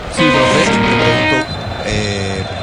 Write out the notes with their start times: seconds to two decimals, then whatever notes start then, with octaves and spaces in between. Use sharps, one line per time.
0.18 B3 C5
0.34 D#4
0.51 G3
0.66 A#2 A#4
0.83 B3
0.99 D#4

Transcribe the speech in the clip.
sí, profe. Siempre pregunto eh,